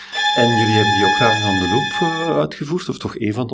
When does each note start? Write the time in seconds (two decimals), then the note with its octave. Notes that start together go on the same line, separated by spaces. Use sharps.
0.12 G#5 A6